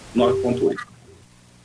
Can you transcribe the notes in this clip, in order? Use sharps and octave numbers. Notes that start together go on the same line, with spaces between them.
F#2 G4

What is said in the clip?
9,8.